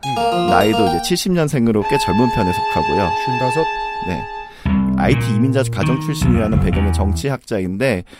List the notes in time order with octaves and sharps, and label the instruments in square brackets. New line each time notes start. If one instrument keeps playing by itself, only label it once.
[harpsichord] G#5
A#3
F3
A#3
A#5
A#3
G5
[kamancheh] G#4 A5
[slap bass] C2
A#2
D#3
B1
F2
F#1
E2